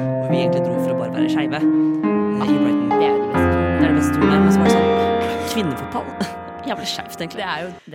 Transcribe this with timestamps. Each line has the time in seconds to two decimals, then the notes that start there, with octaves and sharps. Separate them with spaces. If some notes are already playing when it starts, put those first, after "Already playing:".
Already playing: C3
0.29 F3
0.74 C4
1.16 D#4
1.60 D#3
2.03 G#3
2.47 D4
2.91 G#4
3.34 F2
3.78 D3
4.21 G3
4.65 A#3